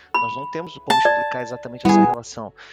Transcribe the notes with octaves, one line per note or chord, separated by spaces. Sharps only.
B5
A5
D5
G3 B3 E4 G#4